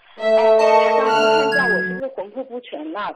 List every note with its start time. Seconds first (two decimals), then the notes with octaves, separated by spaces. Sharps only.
0.19 A3 E5
0.59 A#4 D#5 A5 C#6
1.07 D3 F6 F#6
1.52 F#3 G#6